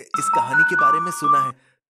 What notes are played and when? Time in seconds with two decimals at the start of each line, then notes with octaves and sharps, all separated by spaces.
0.14 E6
0.33 A#5
0.53 F#6
0.79 D6
1.24 D6